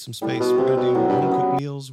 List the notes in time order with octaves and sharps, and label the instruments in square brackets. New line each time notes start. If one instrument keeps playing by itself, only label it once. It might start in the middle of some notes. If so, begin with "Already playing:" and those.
[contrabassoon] A2 [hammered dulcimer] G3
[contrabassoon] B2
[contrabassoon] C3 [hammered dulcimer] C4
[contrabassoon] B2
[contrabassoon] A2 [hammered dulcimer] F#3
[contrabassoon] G2
F#2
[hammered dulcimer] B3